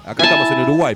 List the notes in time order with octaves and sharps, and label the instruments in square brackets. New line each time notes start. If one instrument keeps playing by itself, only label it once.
[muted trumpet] E4 [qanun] G#5 A5